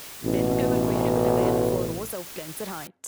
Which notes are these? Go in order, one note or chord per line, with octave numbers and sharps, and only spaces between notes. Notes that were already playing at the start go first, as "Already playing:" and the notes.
A1 B2